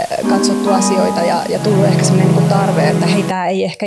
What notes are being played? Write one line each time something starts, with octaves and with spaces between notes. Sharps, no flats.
G#3 B3 C#4 D#4 F4 G4
G3 A#3 D#5 G#5 B5 D#6
C#3 E3 F#3 G#3